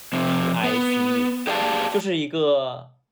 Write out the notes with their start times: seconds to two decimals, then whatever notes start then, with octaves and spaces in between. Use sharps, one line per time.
0.13 F2 C3
0.64 B3
1.47 G4 G#4 D5 F5 G#5 A5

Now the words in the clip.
V I C E，就是一个